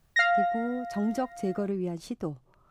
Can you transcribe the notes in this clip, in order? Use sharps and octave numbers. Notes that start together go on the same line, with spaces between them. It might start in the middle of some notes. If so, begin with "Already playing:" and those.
F5 A#6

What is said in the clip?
그리고 정적 제거를 위한 시도,